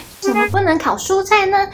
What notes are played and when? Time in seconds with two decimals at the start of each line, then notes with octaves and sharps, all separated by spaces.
0.23 G4
0.33 G#4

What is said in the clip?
怎么不能烤蔬菜呢？